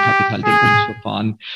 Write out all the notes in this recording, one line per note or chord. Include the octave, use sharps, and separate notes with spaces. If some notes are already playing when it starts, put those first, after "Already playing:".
Already playing: G4
G#4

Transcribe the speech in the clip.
Kapitaldeckungsverfahren